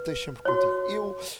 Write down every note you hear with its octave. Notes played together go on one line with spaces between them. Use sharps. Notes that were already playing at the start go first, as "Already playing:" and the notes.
Already playing: B4
F#4 C#5